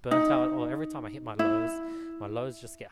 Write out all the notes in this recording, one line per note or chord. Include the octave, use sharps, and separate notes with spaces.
D#4
E4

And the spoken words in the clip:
burnt out or every time I hit my lows, my lows just get